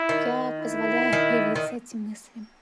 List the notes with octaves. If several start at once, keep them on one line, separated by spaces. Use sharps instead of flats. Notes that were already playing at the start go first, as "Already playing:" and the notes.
Already playing: E4
D#3
E4
D#3
D#3